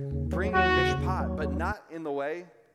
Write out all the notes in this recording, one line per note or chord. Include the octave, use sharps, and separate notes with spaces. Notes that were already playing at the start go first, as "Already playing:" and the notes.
Already playing: C#3
D#2
F#3
D#2 F#4
C#3
D#2
F#3
D#2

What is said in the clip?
bringing mishpat, but not in the way